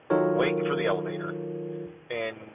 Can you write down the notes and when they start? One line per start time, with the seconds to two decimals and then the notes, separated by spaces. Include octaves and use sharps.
0.10 D#3 F#3 F4 A4 A#4 C#5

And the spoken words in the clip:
waiting for the elevator, and